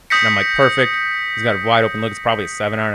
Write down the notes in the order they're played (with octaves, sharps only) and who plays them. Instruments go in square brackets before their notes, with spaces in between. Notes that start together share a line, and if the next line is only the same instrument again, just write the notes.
[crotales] D#6 G6 A#6 B6 C#7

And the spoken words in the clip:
And I'm like, perfect. He's got a wide open look. It's probably a seven iron.